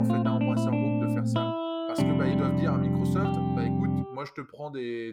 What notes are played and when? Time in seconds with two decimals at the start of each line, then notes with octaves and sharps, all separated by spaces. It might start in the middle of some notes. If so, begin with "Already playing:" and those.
Already playing: A#2 A3 C4
0.10 F4
0.25 E4
0.41 D4
0.57 E4
0.73 D4
1.36 E4
1.98 F2 C3 G3 D4
3.25 G4